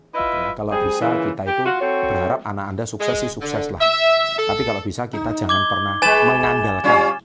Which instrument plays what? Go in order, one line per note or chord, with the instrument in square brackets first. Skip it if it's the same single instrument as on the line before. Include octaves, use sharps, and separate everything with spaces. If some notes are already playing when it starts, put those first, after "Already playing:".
[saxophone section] E4 F4 B4 D#5 E5
G3 C4 G#4
A#2 C#3 E3
G4
F4 F#4
C4 F#4 A4 C#5
[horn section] G#3
D3
E5
A4
[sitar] D#4
[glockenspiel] D6 G#6 G7
[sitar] G#3 B4 [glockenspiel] G#5 A6 E7
[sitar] G3 C#4 F4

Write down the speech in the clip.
Ya, kalau bisa kita itu berharap anak Anda sukses sih sukses lah. Tapi kalau bisa kita jangan pernah mengandalkan